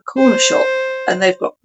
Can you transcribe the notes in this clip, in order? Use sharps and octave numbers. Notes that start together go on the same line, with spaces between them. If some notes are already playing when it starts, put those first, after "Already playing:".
C5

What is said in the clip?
corner shop and they've got